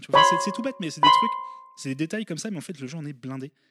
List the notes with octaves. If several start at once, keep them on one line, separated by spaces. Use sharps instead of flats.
C#5 B5 C6
B5 C6